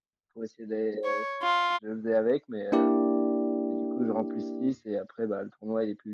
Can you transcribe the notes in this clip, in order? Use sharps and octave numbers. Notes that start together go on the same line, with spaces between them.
C#5
F4
A#3 D4 E4 G4 D5